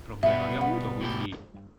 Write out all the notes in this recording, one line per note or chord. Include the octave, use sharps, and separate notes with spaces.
B2 G3 B3 E5
F#5
B2 A3 E4 G4